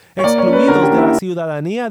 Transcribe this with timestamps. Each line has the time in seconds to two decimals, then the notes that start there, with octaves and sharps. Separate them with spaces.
0.19 C#5
0.24 A#3 D5
0.38 C#5
0.46 C#4
0.53 B4
0.68 D3 A#4
0.83 G4
0.91 A#3
0.98 E4